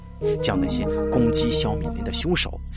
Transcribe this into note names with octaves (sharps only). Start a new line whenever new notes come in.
D#3 G#4
B4
G#3 C#4
B3
D#4 A#4
D#3
D#3
A#3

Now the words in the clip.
将那些攻击肖敏林的凶手